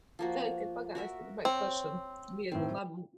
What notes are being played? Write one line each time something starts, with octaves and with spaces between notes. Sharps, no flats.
F3 A#3 F#4
F#4 A#4 E5
C4 C#5
A2 D#3 C4